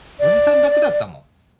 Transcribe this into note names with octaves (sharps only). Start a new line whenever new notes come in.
D5